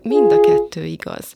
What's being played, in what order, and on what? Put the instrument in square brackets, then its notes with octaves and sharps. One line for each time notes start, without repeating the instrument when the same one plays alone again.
[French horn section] F4 G#4